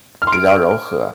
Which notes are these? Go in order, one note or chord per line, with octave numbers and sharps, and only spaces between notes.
F6
C6
D7